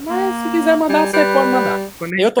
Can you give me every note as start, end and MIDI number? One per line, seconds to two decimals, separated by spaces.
0.10 0.78 58
0.89 1.10 55
0.89 1.11 80
1.13 1.85 55
1.13 1.75 71